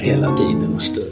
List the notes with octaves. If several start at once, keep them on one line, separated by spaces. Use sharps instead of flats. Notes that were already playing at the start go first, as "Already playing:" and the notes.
C#3 D#4 F#4 G#4 C5
A3 C#4 F#4 C5 A5 C#6
C#2 E3 A3 D4
B3 D#4